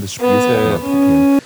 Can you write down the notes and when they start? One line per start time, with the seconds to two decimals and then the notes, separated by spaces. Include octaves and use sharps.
0.20 B3
0.84 C#4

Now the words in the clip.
des Spiels auch Äh. mal probieren.